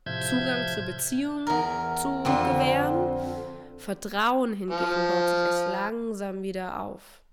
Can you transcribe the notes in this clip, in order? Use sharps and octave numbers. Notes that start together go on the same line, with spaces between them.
A2 C3 F3 E5 G6 G#6
E2 A#4
F2 D3 C4
F3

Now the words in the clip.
Zugang zur Beziehung zu gewähren. Vertrauen hingegen baut sich erst langsam wieder auf.